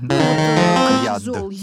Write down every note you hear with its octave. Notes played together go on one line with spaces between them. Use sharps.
C#3
D#3
D#3
F3
C4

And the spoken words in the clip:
ну вот э, кортизол, яд.